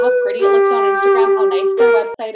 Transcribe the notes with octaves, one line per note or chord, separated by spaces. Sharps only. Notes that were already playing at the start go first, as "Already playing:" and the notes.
Already playing: B4
G4
A#4